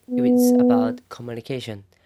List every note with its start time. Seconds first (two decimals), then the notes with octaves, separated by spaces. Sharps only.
0.11 B3